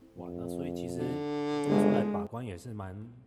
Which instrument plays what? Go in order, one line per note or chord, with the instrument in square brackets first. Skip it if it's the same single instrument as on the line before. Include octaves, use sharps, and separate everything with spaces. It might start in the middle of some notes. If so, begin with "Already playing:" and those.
[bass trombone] F2
[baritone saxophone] D3
[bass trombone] G1 [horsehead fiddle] G#3